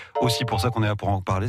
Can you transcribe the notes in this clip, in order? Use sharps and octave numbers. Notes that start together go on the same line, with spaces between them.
A4 D5 F5 A#5
G5